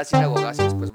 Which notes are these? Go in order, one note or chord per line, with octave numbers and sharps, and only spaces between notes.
D3 C4
G4
G2 G4